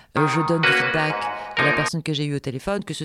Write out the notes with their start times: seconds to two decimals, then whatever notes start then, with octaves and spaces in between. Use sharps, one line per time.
0.17 D#3
0.63 A#3 C#4 F#4 B4
1.10 G#2
1.57 F3 A#3 D#4 A#4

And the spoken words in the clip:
euh, je donne du feedback à la personne que j'ai eue au téléphone, que ce